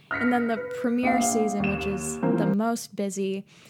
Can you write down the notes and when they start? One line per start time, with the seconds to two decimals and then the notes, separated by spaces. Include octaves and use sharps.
0.11 F6 A#6 B6 C#7
0.57 B4
1.03 A#1 F5
1.60 D#2 E7
2.22 E3 F3 A#3 C4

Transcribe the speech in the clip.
and then the premiere season, which is the most busy,